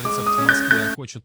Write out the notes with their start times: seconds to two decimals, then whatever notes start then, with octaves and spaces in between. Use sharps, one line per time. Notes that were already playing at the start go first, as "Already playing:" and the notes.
0.05 G#3 D6
0.26 D#6
0.38 C#4
0.49 G6
0.71 A3 G6